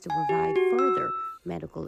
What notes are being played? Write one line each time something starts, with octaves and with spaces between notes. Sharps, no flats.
G#5
G4
F#4
E6